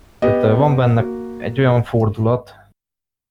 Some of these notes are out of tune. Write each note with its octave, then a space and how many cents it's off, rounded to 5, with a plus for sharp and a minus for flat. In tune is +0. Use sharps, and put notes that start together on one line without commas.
B3 +0 G4 +10 D#5 +0
A#3 +0 F#4 +0